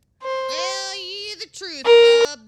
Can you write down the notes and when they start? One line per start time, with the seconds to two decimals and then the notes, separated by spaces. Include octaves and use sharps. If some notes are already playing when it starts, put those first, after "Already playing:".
0.23 C5
1.86 A#4